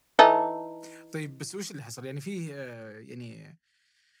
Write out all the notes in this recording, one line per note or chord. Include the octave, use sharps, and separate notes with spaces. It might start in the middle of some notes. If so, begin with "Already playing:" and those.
E3 D#4 A4